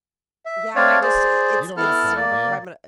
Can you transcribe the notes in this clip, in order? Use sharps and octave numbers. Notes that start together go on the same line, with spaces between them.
E5
A3 C4 D4 C#5 D5 F5
G#4 C5 D5
B3 E4 A4 A5 F6
A#3 D5